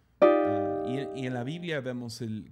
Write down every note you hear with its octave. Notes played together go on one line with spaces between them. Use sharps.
D#4 F4 G4 D5